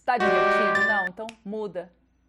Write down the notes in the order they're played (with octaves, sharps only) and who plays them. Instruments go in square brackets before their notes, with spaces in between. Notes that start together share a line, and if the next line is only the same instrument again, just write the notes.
[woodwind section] G3 G#3 G4 [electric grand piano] F#4
[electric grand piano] A6